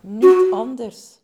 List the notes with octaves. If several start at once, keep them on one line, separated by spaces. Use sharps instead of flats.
F#4